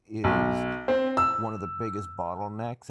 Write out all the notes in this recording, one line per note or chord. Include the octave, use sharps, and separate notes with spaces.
B1
C4
E6